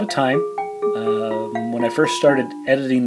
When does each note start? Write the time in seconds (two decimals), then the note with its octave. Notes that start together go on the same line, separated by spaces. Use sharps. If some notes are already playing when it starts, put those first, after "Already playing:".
Already playing: F4
0.09 F5
0.33 G#4
0.58 G5
0.82 G#4
1.06 G#4
1.31 F4
1.55 F5
1.80 F4
2.04 B5
2.29 D4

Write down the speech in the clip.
of time. Um, when I first started editing